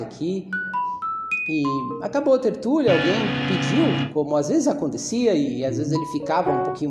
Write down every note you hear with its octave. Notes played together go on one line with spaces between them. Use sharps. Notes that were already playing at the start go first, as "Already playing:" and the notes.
F#6
B5
E6
D#7
D#7
C6
A#4
C#3 B3
A#2 E4
D3 C#4
B5
A#4 C#5
F#4 C#5 G#5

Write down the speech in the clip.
aqui, e acabou a tertúlia, alguém pediu, como às vezes acontecia, e às vezes ele ficava um pouquinho